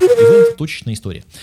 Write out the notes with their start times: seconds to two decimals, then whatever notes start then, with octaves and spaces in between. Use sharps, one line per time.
0.01 F#4
0.08 B4
0.16 A#4